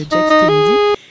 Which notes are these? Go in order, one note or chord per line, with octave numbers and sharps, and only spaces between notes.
D#4
D#4
G#4